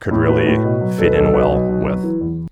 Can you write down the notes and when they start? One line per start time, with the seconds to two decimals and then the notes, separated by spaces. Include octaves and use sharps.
0.11 A2
0.28 A3 F#4 B4
0.46 A2
0.64 B2
0.81 F#3
0.98 B1 A4
1.05 B4
1.13 A4
1.17 B1
1.24 A4
1.33 B1 F#4 B4
1.51 B1
1.69 B1
1.86 F#3
2.03 E3
2.21 E2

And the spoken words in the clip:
could really fit in well with.